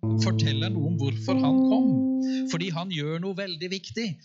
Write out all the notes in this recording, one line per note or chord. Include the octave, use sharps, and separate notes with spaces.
A2
C4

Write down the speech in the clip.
forteller noe om hvorfor han kom. Fordi han gjør noe veldig viktig.